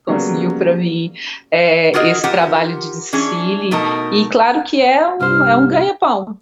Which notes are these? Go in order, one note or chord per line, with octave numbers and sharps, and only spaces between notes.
C#3 F#3 G3 A#3 B3
G3 F4 F#4 G#4 A#4 D#5
F4 G4 A#4 C5 F#5
E3 C#4 D4 G#4
B2 A3 D#4 A#4 A5
C2 G2 C5 F6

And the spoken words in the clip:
conseguiu para mim é, esse trabalho de desfile. E claro que é um, é um ganha-pão,